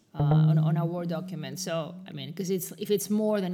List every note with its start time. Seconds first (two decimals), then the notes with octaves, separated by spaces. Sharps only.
0.20 D3
0.31 D#3
0.89 F3
1.18 F#3
1.67 D#3
1.77 E3
1.86 F3
1.95 F#3
2.04 G3
2.19 F#3
2.33 E3
2.41 D#3
2.50 E3